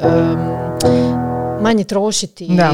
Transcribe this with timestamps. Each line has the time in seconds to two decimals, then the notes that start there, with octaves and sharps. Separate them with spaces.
0.02 E2 B2 B3 E4
0.82 E2 B2 B3